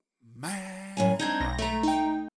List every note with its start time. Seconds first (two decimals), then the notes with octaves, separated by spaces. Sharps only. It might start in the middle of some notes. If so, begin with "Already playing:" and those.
0.97 F#2 A2 G#5
1.19 C4 D4 D#4 G6 G#6
1.40 B1 A#6
1.59 A3 E5 A#5
1.83 D#4 G5